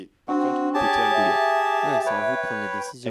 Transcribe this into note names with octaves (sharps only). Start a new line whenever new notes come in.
C4 D4 F#4
G4 G#4 C#5 A5
E5
B4 C#5 G5